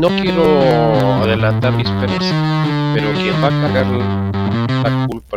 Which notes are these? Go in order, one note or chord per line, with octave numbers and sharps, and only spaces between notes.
G3
F#3
D#3
C3
G2
A2
A#2
G2
F#3
F#3
D#3
D3
D3
F#3
D#3
D3
G2
G2
G2
A2
A#2
C3
C3